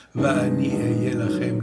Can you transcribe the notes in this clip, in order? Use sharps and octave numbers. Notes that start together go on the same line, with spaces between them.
G2 D#3 G#3 B3 D4
G2 D#3 G#3 B3 D4
D3 F#3 B3 D#4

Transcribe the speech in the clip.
ואני אהיה לכם